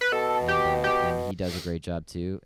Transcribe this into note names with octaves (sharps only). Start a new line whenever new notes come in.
B4
B2 A4
G4
G4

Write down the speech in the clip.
and uh, and he does a great job too.